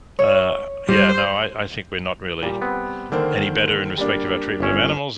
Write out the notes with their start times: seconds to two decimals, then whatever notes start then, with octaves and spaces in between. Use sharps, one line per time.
0.19 C#5
0.89 G3 C5
2.43 A#2 G3
2.62 B3 C4
3.12 D3 D#3 A#3 C5
3.98 G3 A#3 D4
4.60 G1 C#4